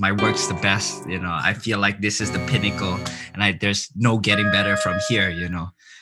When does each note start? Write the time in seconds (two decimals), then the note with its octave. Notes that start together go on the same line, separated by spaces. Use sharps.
0.18 G1 G3 F#4 G4
2.20 F2 B2 C#7
4.31 D#5 G#6
4.89 G#6